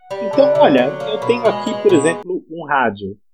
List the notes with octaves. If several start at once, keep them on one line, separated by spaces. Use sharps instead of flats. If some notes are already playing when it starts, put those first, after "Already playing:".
Already playing: F#5
G3
D3
D3
F#3
A#3
B2
G#3
G#3
B2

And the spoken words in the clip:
Então, olha, eu tenho aqui, por exemplo, um rádio